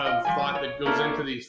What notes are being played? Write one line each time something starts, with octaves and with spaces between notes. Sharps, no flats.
F4 D#5 F5
F3 G3 G#5
C#5
A3 A#3 C#4 D4 F4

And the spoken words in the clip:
of thought that goes into these